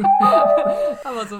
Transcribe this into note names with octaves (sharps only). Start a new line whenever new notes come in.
G5
G#5
D#6
E5
D5